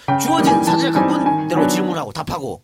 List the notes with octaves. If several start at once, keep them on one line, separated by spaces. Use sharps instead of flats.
C#3 G5
G5
E3 G3 A#3 D#4
G#5
E3 A5
G3 C4 D#4 G#5
D#3 G#5
F#3 B3 D4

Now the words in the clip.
주어진 사전의 각본대로 질문하고 답하고.